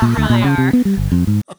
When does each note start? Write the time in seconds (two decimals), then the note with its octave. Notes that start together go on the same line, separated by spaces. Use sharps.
0.02 A#2
0.18 D2
0.30 A#2
0.44 C#3
0.58 C3
0.73 B3
0.85 G3
0.97 G1
1.12 F2
1.27 G#2